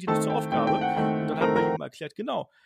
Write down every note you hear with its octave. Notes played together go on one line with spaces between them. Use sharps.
D#3 A3 C4 A4 A5
G5
D#3 A3 C4 G5
G5
F#5
D#3 A3 C4 G5
D#3 A3 C4 A#4 A#5
A#4 A#5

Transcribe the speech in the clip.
die nicht zur Aufgabe. Und dann hat man ihm erklärt, genau,